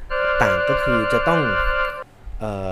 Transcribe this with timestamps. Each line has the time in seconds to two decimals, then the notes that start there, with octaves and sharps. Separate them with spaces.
0.10 C5 D5 F6 F#6